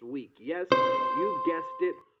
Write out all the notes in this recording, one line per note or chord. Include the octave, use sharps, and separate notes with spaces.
C5